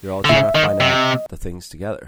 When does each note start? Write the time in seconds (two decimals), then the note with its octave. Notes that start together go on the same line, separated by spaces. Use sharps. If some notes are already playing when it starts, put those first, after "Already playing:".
0.25 D3
0.29 C#3 E5
0.55 D#3 D#5
0.80 C3